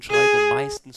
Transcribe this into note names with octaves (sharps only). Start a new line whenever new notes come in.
G#4